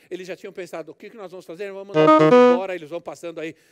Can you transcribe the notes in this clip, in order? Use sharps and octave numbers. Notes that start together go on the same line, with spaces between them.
D#3
D#4
D#3
B3